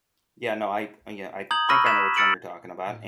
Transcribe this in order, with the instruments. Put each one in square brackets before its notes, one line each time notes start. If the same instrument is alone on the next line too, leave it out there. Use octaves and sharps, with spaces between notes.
[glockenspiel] A#5 D#6 G6 G#6 F#7
B5 C#6 E6 F6 A#6 D#7
F#6 G#6 B6 E7
E6 F6 A6 C#7 D7 F#7